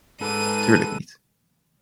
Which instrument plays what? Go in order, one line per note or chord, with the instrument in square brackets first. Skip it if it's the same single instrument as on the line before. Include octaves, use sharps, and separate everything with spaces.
[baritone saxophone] G#2 [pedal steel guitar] D#4 D6 [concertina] A4 B4 [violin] D#7